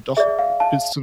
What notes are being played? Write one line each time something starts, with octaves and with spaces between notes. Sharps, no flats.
G#4 D5 E5
F5
F5 A5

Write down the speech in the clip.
doch bis zu